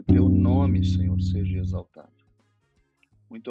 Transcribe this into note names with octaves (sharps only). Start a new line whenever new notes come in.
D1 F#2 C4 D4